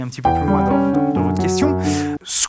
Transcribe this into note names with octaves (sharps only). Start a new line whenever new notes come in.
E2 G5
G3
C#4
D3
F#2
F#3
F#2
D3